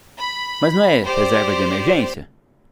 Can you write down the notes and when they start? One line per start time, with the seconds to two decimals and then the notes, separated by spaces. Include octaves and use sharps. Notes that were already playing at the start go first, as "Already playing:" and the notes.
0.17 B5
1.04 G4 C5 D5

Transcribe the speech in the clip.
Mas não é reserva de emergência?